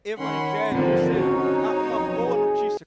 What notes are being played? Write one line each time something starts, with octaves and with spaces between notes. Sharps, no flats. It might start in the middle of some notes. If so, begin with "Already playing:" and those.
D#3 C#4 F#5 B5 C6
G#1 D3 D#3 F3 A#3 C4
C#4 D#4 F#4 C#5
B1 F2
G#4